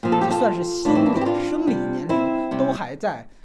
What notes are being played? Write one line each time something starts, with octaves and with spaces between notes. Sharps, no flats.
A#2 F3
A4
G4
F4 A4
A2 E3 G3 D4 F4
C4 E4
A#3 D4
C4 E4
G4
D4 F4
C3 G3
C4 E4
C3 G3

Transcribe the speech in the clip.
这算是心理、生理年龄都还在。